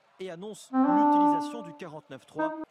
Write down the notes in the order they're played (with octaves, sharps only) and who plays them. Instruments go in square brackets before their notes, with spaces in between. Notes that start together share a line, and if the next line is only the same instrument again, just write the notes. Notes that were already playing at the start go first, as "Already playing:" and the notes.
[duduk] C4
D4
D#4